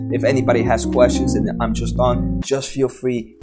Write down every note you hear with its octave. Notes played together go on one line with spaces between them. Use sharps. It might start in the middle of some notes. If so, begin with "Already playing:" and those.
Already playing: A2 C4
A2 C#4
A2 C4
F#3
F#4
C#2 F4
F#3 D#4
C4
C#2 C#4
C4
C3
A#3
F3
A1
A1
A1
F#3 C4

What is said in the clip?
If anybody has questions and I'm just on, just feel free.